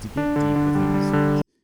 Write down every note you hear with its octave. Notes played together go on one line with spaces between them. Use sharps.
D4
D3
D3
G3
G3
D3